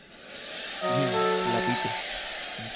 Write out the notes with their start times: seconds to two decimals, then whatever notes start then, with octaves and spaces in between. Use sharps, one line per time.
0.82 F#3 D#5
1.13 A4
1.47 A5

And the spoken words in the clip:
Lapito. Me salió un